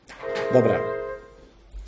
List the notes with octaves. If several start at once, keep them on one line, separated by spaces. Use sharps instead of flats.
E4 G#4 A#4 C5